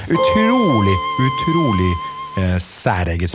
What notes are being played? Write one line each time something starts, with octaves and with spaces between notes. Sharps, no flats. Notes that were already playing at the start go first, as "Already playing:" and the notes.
D2 C5 C6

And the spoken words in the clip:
Utrolig, utrolig uh, særeget